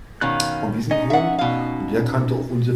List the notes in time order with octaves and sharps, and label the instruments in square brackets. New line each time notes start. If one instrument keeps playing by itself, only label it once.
[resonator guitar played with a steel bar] B2 D#3 C#4 [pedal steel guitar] F5 F#6
[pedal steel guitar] C#4 D#4 [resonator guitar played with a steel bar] D#5
[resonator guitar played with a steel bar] E5 F#5
B2 F5